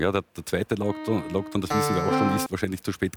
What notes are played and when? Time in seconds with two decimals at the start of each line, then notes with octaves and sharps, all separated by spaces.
0.81 D#4
1.71 D3 A4
2.07 C4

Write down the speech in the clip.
Ja, der, der zweite Lockdown, Lockdown, das wissen wir auch schon, ist wahrscheinlich zu spät